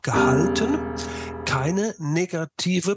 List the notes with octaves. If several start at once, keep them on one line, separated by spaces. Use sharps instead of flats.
E1 C#3 G3 F6